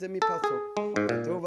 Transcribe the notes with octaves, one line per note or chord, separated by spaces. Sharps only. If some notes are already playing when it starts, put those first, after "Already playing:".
A4
G#4
G#3
G#2
A#2